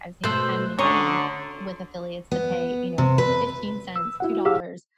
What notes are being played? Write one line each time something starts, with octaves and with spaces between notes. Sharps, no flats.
B2 A3 C5 E6 F#6 G6
D2 D3 C#4 A#5 C6 C#6 D#6
B3
C3
B4
E6
E4 F#4 F#5
G4 G#4 F5 E6